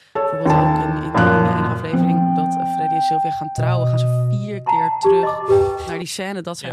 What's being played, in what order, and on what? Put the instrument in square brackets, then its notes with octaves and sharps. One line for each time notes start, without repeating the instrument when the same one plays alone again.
[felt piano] A4 C#5
D#2 A5
F#2 A#2 F3 F#6
[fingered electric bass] F3 B3 C4 [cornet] G5
[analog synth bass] B2 [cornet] D#5
[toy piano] F#5 A5 A#5 C6
G4 A5
D#5 C6 D6
G4 B4 G5